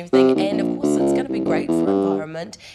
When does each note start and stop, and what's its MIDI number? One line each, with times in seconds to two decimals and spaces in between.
0.13 0.31 48
0.35 0.45 39
0.51 0.74 34
0.82 0.97 38
0.99 1.19 37
1.29 1.43 36
1.45 1.59 31
1.68 1.82 40
1.86 2.17 43